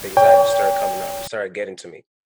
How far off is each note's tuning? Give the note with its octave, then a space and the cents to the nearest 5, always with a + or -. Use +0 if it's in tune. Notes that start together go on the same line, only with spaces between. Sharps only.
C#5 +45 G5 +20